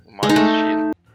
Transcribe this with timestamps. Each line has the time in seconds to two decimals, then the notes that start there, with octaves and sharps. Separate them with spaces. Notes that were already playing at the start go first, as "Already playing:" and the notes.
0.23 G#3
0.29 D#4
0.36 A3